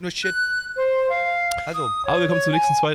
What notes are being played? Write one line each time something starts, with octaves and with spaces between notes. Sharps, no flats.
F#6
C5
F5
D#6
C#5
C#5
G#5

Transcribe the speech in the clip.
nur Shit. Also, Aber wir kommen zum nächsten, zwei,